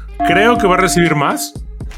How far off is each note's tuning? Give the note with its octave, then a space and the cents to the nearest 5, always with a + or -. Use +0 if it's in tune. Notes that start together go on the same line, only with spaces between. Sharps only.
D4 +15 F5 +0